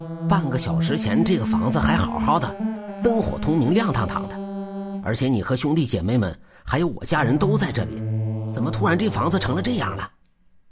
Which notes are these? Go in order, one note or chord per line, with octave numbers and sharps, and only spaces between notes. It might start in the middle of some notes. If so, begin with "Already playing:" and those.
Already playing: E3
A3
A#3
A3
G#3
G3
A3
G#3
G3
G#3
G#3
G3
D3
D3
C#3
A2
F#2
G2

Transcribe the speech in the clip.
半个小时前这个房子还好好的。灯火通明，亮堂堂的，而且你和兄弟姐妹们还有我家人都在这里，怎么突然这房子成了这样了？